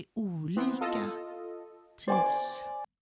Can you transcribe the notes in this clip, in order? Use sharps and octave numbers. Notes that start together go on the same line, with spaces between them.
E3 B3 C4
F4 A4 D#5
C5 D5 G#5 D6